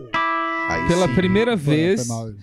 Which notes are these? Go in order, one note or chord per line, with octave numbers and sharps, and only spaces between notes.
E4 D6